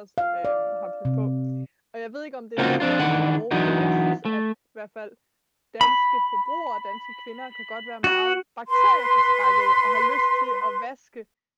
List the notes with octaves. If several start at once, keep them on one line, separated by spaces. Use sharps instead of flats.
F5
D5
C3
C#3 A#3 C4 D#4 F4 F#4
F3 C4 D4 F4
D#3 E3 D4 F#5
E3 F#3 B3 D4 D#4
A3
B5
F#4
B4 C6